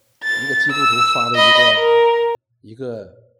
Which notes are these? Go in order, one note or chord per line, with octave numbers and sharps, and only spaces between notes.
A6
E6
D#5 B5
A#4